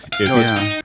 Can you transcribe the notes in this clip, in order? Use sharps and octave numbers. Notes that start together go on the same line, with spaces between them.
F5
G5
D#4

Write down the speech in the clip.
it's No, it's Yeah.